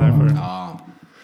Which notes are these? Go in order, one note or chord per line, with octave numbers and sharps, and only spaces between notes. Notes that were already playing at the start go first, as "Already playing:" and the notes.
D#3
A#2
D3